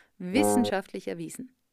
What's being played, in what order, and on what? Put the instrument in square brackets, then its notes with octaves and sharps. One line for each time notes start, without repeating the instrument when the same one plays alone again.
[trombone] G#2